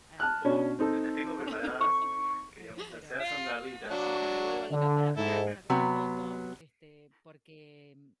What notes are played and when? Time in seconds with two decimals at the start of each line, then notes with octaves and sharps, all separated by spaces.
0.20 A5 F6 F#6
0.44 B2 C#4 D4
0.79 C4 D#4 A4
1.81 C#6
3.91 F#3 D4 F#4
4.72 D3
5.17 G#2 E4 A4
5.70 C3 F#3 B3